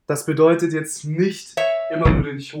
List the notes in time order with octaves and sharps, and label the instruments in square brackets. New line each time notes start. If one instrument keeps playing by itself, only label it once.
[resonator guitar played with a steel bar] C#5 E5
[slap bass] F1 B1 C#3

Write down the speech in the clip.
Das bedeutet jetzt nicht, immer nur den